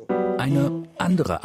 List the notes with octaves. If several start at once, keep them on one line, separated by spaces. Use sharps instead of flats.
F#3 G3 B3
E3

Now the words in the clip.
Eine andere